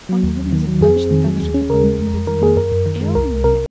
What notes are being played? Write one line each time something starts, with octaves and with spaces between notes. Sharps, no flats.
F#3
D#2
D#2
D#3
F#3
F2 G#4
C4
D#3
F#3
D#2
C#4
C#3 A#4
G#3
F2
F2
D#3 A#4
A#3 G#4
F#2 A#4
F#2
D#3
G#3
C2 A#4
C2
C3 A#4